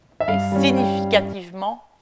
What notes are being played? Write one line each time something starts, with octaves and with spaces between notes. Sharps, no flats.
E5
G2 F5
G3 C#4
G5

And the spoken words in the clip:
est significativement